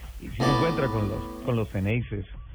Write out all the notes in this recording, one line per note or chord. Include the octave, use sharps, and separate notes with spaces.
A2 B3 D5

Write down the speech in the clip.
y si se encuentra con los con los Ceneices